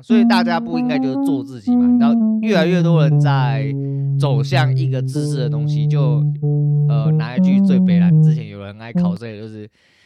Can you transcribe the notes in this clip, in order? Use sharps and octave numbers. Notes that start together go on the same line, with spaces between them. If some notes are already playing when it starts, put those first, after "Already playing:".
A#3
B3
C4
C#4
B3
A#3
A3
A3
F#3
F3
E3
D#3
D3
C#3
C3
D3
D3
D#3
F#3
G3
F#3
F3
D#3
F3